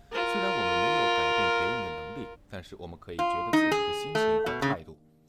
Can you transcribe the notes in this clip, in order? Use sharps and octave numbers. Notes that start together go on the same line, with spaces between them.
F4 A#4
F4
D#4
G#4
A3
B2
C#3